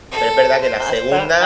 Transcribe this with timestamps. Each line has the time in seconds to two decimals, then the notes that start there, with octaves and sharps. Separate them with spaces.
0.11 A4
0.61 C5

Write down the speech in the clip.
Pero es verdad que la Hasta- segunda...